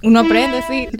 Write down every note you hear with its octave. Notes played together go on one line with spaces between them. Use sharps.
E4